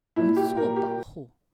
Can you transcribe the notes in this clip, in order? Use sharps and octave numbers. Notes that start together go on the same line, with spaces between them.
A#2 E4
G4
A#2 A#4
G4